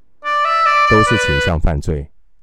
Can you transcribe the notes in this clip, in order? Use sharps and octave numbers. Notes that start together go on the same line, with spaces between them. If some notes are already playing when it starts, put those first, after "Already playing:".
D5
E5
D5
D5
B4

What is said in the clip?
都是倾向犯罪，